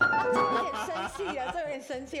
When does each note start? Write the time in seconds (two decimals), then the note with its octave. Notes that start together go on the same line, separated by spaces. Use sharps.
0.01 F6
0.13 A5
0.24 B4
0.36 C#6